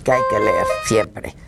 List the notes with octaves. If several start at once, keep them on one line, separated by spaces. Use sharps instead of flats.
C5
C5
D#5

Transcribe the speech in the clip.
que hay que leer siempre.